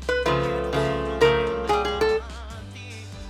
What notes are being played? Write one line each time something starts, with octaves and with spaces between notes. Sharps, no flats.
B4
C#3 F3 A3 B4
C#3 F3 A3
C#3 F3 A3 A#4
A#2 G3 G#4
G#4
A4